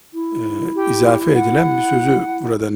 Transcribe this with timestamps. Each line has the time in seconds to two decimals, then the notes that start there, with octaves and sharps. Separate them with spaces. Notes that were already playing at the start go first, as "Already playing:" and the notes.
0.14 E4
0.75 G4
1.35 F#5